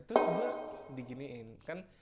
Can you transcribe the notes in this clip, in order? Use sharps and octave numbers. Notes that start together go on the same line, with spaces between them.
D#4